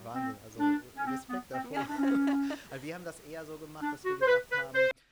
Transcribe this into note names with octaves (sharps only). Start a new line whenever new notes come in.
C4
D4
C#4
C4
B3
C4
C#4
D4
C#4
D4
F#4
C5
B4
B4
C5